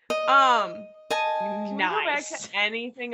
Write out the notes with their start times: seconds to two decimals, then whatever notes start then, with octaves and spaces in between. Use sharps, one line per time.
0.10 D#5
1.10 D#5 G#5 A5